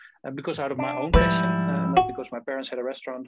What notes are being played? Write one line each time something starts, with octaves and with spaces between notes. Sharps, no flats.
D4
G#2 F3 G3 E4 B4
F#4